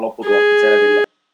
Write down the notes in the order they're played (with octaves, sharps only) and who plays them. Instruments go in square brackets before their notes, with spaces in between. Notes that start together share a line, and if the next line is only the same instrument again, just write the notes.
[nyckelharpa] G#4